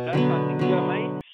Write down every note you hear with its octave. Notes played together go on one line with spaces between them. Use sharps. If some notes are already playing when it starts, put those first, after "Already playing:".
Already playing: B2
D3 F#3 B3
D3 F#3 B3